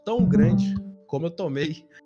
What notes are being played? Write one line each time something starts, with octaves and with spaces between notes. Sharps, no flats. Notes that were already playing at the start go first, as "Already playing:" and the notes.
F#3
C#3
G#3
B2
G3